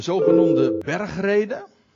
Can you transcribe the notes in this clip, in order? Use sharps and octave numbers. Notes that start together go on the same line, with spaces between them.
E4 G#4 A4 B4 C5